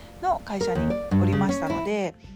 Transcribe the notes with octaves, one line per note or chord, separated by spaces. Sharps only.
A#4
D#2
D5
G2
C#3
C#4
E4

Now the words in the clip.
の会社におりましたので、